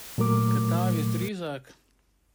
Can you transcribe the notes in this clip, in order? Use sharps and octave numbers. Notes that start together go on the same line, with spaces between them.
A#2 F#3 A3 A#4 D6